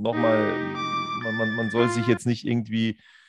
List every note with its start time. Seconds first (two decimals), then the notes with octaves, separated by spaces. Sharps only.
0.13 D#4 G4
0.76 D6
1.22 A6
1.76 F4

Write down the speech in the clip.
Nochmal, man, man, man soll sich jetzt nicht irgendwie